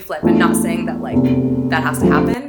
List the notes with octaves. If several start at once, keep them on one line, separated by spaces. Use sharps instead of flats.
E2 E3 A3 D4 F4
F1 E2 C3
D2 C3 F3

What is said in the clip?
flip, and not saying that like that has to happen.